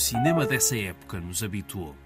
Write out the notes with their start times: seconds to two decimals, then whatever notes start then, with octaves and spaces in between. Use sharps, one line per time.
0.15 F#5
0.26 E5
0.37 A4